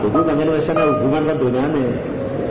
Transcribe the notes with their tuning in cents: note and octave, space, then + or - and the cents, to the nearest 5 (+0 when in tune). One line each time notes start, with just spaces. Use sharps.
D#5 +5
D#5 -25